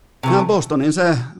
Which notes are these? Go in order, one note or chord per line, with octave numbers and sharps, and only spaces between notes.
C3 E3 A3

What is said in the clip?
Bostonin se